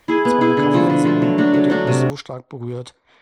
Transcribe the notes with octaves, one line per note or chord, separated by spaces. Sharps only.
E4 G#4
B3
E4 G#4
D3
F3 A3
D3
F3 A3
F#3
A3 D4 F#4
F#3
A3 D4 F#4
C3